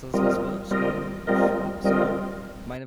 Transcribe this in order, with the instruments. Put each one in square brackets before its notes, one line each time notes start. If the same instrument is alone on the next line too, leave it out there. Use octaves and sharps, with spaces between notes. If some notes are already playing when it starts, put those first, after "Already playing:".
[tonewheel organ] G3 C4 F4 A#4 D#5
G3 C4 F4 A#4 D#5
G3 C4 F4 A#4 D#5
G3 C4 F4 A#4 D#5